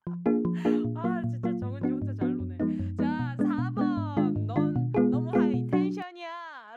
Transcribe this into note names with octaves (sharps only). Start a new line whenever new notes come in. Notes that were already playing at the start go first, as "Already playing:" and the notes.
F3
A#3 D4 F4 G#4
F3
A#3 D4 F4 G#4
A#2
F#3 A#3 F4
A#2
F#3 A#3 F4
G#2
F3 B3 D4 F#4
G#2
F3 B3 D4 F#4
F#2
F3 G#3 B3 D#4
F#2
F3 G#3 B3 D#4
B2
G#3 B3 D4
B2
G#3 B3 D4
G#2
D#3 G#3 D4 F4
G#2
D#3 G#3 D4 F4
B2
G#3 B3 F4 G#4
B2
G#3 B3 F4 G#4
B2
F#3 D4 F#4